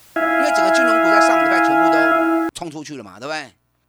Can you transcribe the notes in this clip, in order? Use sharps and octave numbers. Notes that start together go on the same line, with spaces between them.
E4 E5 F5 G#5